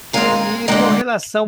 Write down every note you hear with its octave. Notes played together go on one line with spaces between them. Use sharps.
D#3 G#3 C4 F5 G#5
D3 G#3 C4 D#4 D#5 G5